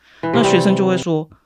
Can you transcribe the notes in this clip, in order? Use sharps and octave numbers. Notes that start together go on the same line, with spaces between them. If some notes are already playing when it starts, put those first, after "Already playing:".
E3
C3
G3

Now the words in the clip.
那学生就会说